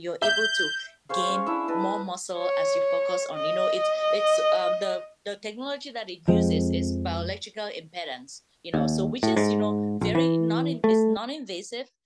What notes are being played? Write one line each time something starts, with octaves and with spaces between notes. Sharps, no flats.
E5 G6
G#4 C5 C#5 F5
C#4
D4 E4 E5
B4 D#5 A5
C#5
D#5
F2 F3 G#3 C4
D#2
A2
G#2
A#1
E3
A3